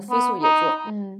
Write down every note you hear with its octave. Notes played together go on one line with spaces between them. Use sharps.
B3
D#4